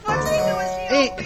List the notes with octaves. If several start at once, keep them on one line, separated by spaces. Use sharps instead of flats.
D2
D#5
F#3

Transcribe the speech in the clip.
fuck she doing, she Eh, on